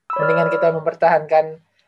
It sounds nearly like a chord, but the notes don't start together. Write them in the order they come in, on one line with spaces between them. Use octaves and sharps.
E6 B5 C#5 D5 F6